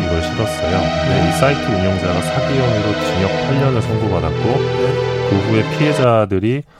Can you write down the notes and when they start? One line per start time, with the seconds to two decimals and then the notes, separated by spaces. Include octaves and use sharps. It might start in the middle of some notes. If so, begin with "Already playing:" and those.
Already playing: E2 D#3 D#5 F#5
0.61 E5 G5
1.54 E2 D#3 D#5 F#5
2.00 C5 E5
2.46 B4 D#5
2.92 A4
3.39 E2 B2
3.86 A4
4.31 G4 B4
5.23 F#2 D#3 A4 C5
5.70 B4 D#5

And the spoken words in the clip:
이걸 실었어요. 근데 네. 이 사이트 운영자가 사기 혐의로 징역 8년을 선고받았고 네. 그 후에 피해자들이